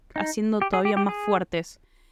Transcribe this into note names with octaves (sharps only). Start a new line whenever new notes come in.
D#4
G4
G#4
G4
G4
G#4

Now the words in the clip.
haciendo todavía más fuertes.